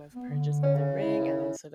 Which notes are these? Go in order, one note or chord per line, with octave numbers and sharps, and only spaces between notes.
B3
D3
C#4
C#3
E4